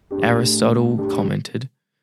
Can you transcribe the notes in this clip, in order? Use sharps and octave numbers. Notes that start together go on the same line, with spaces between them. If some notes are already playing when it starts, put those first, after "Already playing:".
A2 A3 D4 G4
D4 G4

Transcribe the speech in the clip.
Aristotle commented,